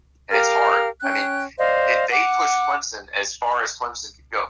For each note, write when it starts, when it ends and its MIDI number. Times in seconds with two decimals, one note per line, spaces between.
0.31 0.88 67
0.31 0.88 70
0.31 0.88 77
0.31 0.88 89
1.01 1.43 61
1.01 1.43 79
1.01 1.43 90
1.59 2.05 72
1.59 2.05 74
1.59 2.05 75
1.59 2.05 77
2.11 2.75 78
2.11 2.75 86